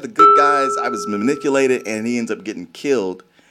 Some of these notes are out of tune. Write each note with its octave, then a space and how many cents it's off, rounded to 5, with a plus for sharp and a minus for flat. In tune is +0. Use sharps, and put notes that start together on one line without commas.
G#4 -20 E6 +10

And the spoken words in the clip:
the good guys. I was manipulated, and he ends up getting killed.